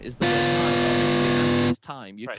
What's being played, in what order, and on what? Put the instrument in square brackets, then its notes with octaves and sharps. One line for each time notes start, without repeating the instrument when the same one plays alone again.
[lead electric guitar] B3 F4